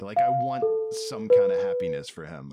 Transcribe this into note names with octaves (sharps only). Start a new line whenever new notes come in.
F5
A4
B4